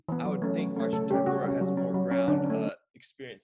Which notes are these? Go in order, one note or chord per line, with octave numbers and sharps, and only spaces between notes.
E3 B3
F#3
A3 C#4
F#3
A3 C#4
C#3 A4
G3 C#4 G4
C#3 F#4
G3 C#4
F#3
C#4
F#3
C#4
D3 D4
A3 C#4